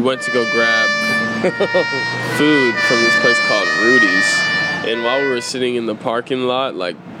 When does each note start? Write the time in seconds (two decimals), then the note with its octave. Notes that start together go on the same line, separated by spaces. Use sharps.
0.15 D5
1.46 A#4
2.32 B4
2.76 D5
3.20 D5
3.62 D#5
4.07 D5
4.94 B4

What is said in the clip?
went to go grab food from this place called Rudy's. And while we were sitting in the parking lot, like